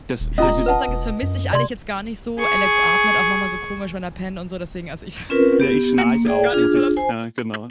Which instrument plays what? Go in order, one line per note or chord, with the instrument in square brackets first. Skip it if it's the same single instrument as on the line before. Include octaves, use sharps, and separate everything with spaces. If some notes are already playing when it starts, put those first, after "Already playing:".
[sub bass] D#1
[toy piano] C#4 F4 A#5 [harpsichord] D#5
[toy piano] B4 F#5 A5
[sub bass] E1
F#2
[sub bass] C3 [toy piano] D5 C6
[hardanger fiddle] G#4 C#6
[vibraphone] C4 C#4 F4 A#4 B4
B3 G4
A#3
G#4 D5 G5
D4 F4 G#4
C5 G#5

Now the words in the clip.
das, das also ich ist muss sagen, das vermisse ich eigentlich jetzt gar nicht so. Alex atmet auch manchmal so komisch, wenn er pennt und so. Deswegen, also ich, ja, ich schnarche auch, muss so, ich. Ja, genau.